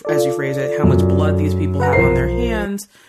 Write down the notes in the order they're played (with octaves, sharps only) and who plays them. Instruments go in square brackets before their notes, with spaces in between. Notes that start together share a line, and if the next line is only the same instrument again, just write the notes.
[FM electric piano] F4 A4 D5
[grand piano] F#2
[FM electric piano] B4 F#5 A#5
[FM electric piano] B1 A#4 [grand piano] F3 C5 C7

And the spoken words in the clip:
as you phrase it, how much blood these people have on their hands,